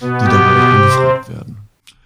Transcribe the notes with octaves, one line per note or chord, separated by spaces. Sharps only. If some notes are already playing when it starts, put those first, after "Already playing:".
Already playing: B2 B3
G4
C3 C4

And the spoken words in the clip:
die da bei euch angefragt werden.